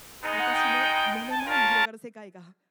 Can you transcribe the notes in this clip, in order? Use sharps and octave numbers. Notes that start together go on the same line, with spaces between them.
G#3 B3 D#4
F#5
G5
A5
G#5
C#4 F4 A#4 A5